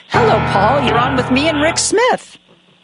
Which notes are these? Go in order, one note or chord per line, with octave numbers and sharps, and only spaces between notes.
E1 D#2 F#5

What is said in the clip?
Hello, Paul. You're on with me and Rick Smith.